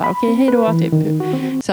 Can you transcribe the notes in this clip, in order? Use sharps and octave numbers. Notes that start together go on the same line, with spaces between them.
B5
C4
B4
E3
D#3
F#4
C4